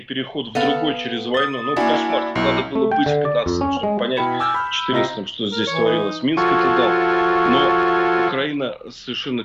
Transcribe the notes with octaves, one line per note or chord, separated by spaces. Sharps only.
B3 A4 F5
D#6 A6
A#3 D4 E4 F#4 G#5
B1 E4
A3
G5
D3
D5
F2
C#4
G#3
B2 E4 G5 B5 C#7
G#5 D6 E6 F6 G6
B5 F6 G6
C3 E4 F4 D#5 A#5 A#6
A#4
E3 C#5
D#4
F3 F4 F#4 A4 C#5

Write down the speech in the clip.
переход в другой через войну, ну, кошмар. Тут надо было быть в 15-м, чтобы понять в 14-м, что здесь творилось. Минск это дал. Но Украина совершенно